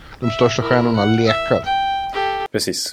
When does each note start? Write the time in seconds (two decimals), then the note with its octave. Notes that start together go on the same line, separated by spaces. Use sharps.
0.23 E5
0.60 E4 A#4
0.96 F#5
1.27 E5
1.65 G5
2.13 G4 A4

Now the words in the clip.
de största stjärnorna leka. Precis.